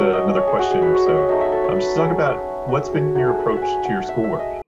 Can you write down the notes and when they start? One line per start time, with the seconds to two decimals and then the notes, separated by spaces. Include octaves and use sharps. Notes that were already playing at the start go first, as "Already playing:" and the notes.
Already playing: F#3 A3 C#4 C#5 F#5
0.13 D#5
0.36 C#5
0.47 G#4
0.59 F#4
0.71 G#4
0.82 B4
0.95 C#5
1.06 D#5
1.18 C#5
1.29 F#3 A3 D#4 D#5
1.41 E5
1.52 A4
1.64 C#5
1.76 B4
1.99 G#4
2.69 F#4
2.92 G#4
3.15 A3 D#4 F#4
3.27 G#4
3.39 B4
3.50 E5
3.57 F#5
3.62 G#5
3.85 F#5
4.08 E5
4.24 E5
4.39 D#5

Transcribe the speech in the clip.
uh, another question or so. Um, just talk about what's been your approach to your schoolwork